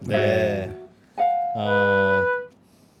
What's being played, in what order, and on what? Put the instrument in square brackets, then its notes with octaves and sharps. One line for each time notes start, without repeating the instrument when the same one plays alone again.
[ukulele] F#4 E5
F5 F#5 G#5
[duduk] B4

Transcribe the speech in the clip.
네. 어,